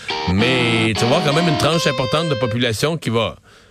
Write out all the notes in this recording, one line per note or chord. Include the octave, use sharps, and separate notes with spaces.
G4 A#4
F2 E3
G#3 F#4
D#4 F4
C5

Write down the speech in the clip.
Mais tu vas voir quand même une tranche importante de population qui va,